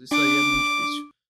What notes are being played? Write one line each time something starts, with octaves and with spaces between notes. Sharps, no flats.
D4 D6